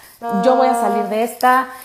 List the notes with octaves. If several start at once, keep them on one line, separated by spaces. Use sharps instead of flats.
A#3